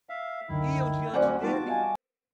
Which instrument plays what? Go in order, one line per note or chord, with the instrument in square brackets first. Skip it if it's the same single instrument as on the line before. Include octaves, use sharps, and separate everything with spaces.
[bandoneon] E5 F5
[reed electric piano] C#2 F#2 D3 [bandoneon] D#3 E4
[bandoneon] D2 F#3 C#4 [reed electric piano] C4 D6 [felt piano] C5 D5 F#5
[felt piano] G3 F4 [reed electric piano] B3 D#4 [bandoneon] F#4 A5 D6
[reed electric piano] D#5 F5 G#5